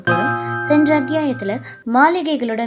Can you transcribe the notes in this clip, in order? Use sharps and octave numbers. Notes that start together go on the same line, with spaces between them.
A#2 F4 G#5 D#6 E6 G6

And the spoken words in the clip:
போகிறோம் சென்ற அத்தியாயத்தில் மாளிகைகளோட